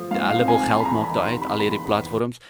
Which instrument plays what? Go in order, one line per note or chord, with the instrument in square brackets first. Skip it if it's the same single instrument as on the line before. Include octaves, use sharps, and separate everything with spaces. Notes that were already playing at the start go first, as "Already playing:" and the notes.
Already playing: [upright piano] F3 A3
G#2 F5
F5
C4
G#5
A3
A5
B5
E2 A#5
B5
D#3
C6
C3
B5
E2 B5
E2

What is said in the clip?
hulle wil geld maak daaruit al hierdie platforms.